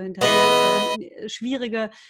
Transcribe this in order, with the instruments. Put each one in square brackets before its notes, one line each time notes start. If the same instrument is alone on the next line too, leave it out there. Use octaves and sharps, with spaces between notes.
[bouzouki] E3 G#3 B3 [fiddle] D#5 B5